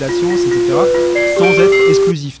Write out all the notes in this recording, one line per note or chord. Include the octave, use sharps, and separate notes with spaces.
F4
F4
F4
B4
F4
D5 C7
G4
D7
G4
C7
G4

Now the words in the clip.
la science, etc., sans être exclusif.